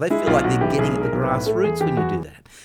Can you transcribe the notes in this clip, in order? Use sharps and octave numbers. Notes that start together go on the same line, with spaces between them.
G#3 E4
B1 F4
B1 F#4
E3 G4
B1 G#4
G#3
A#4
B1
B4
A2
A3 A4
E2 G#4
E2 G4
E2 F#4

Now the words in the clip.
They feel like they're getting at the grassroots when you do that.